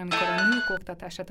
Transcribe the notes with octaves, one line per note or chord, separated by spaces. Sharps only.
A3 E4 A4 D#6
F#6
F#6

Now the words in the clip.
amikor a nők oktatását,